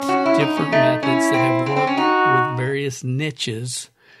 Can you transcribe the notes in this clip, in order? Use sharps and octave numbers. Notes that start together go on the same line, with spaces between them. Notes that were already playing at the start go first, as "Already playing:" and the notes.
Already playing: C#4
F#4
E4
D#4
C#4
A3 D#4
C#4 E4
C4
C4
C4
C#4
D#4 F#4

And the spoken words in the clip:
different methods that have worked with various niches